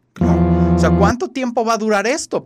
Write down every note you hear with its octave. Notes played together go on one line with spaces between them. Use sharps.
E2 F3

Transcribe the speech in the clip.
¿No? Claro. O sea, ¿cuánto tiempo va a durar esto?